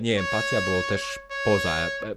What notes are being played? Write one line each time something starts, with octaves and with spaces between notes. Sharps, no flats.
C#5
C#5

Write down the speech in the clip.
nie empatia, bo też poza, e,